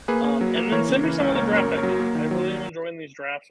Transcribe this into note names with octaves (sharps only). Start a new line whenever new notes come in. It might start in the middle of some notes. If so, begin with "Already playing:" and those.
A#3 G#4 B4
A#3
F#3
A#3
E3 A#4 C#5
C#3
E3
C#2
A#3 A#4 C#5
F#2
A#4 C#5
A#3
A#4 C#5
F#3
A#3
D#3
F#3